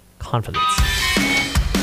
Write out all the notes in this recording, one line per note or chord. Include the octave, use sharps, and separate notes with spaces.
G4 B5 D#6
A6
F#4 C6
C3 E3 C#7